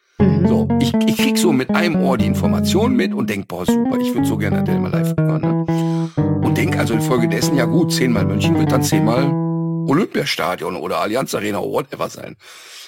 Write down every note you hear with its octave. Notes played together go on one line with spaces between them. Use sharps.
F#2 C#3 G#3
A3
A#3
A3
A3
G#3
F#3
F#2 D3 G3
G#3
A#3
C4
B3
G2 D3 C#4
G3
F#3
E3
D#3
E3
E3
G2 D3 D#3
D#3
D3
D#3
E3
E3
G2 D3
E3
D#3
D3
D#3
E3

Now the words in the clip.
Mhm. So, ich, ich krieg so mit einem Ohr die Informationen mit und denk, boah, super, ich würde so gerne Adele mal live hören, ne? Und denk also infolgedessen, ja gut, zehnmal München wird dann zehnmal Olympiastadion oder Allianz Arena oder whatever sein.